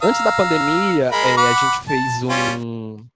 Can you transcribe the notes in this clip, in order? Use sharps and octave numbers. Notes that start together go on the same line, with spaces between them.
F5 A#5 E6
G#3 A#4 B5
F#5 B5 D6
A5
G3 C#4 F4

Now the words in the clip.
antes da pandemia, é, a gente fez um,